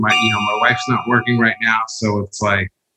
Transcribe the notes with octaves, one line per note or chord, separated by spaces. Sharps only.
F#5 D6 D7 D#7 F7